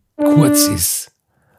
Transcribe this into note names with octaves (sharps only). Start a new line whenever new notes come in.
D4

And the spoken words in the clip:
kurz ist.